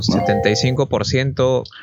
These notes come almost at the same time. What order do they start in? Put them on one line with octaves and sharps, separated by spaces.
F5 C5 G5 A#4